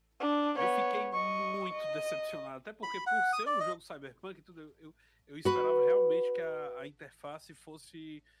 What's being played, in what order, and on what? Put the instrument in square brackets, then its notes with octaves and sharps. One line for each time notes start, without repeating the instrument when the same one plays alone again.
[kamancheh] D4
B3 C#5
D#5 C#6
D#5
[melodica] B5
F#5
D#6
D5
D#5
[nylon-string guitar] F#4 B4